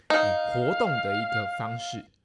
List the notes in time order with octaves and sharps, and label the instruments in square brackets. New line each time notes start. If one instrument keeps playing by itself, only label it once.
[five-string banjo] D#4 [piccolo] F5